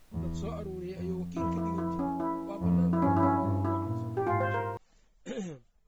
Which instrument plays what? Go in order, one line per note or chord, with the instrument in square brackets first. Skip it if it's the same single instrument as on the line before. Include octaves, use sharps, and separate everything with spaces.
[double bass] E2
F2
[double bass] F2 [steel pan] E4
[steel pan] E4
E4
C#4
E4
[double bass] F2
[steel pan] E4
[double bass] G2 [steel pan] C#4
[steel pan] E4
C#4
[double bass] G2
[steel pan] E4
[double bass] A#2
[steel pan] G4
[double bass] G#2 [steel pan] F4
[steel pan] C5
A#4